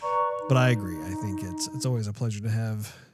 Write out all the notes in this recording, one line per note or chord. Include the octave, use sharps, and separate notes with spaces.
B4 D5 A#5 C#6
D#4